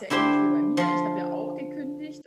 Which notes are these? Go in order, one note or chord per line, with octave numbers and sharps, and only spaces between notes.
D3 E4 G4 C5 G5 C6
F3 F4